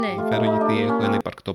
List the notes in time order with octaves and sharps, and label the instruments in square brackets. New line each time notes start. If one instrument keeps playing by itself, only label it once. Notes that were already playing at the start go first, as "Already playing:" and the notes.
Already playing: [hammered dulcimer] G4
[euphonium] A3 [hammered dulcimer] F4
[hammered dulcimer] D#4
D#4
D4
[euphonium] A#3
[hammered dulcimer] C#4
C4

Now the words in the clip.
το ναι. αναφέρω γιατί έχω ένα υπαρκτό